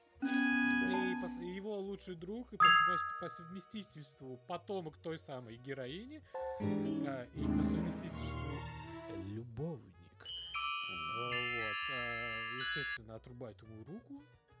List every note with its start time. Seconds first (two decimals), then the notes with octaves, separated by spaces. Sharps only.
0.22 B3 C#4 G#5
0.94 A5
2.60 D#6 E6 G#6 C7 F7
6.34 C5 F#5 A5
6.60 G#2 E3 G#3 D4 G4
6.85 C#4 D#4
7.32 D#2 A2 C3 G#3 C4 D4
7.69 E3 D#4
8.09 D#2 A#2 C6 C#6 F6
8.47 A5 A#5
8.82 E4
10.26 F#7 G7
10.54 D6 E6 D7 D#7
11.30 A6 C7 E7 F7
11.59 G#6 B6
12.59 F#6 G#6 B6 F#7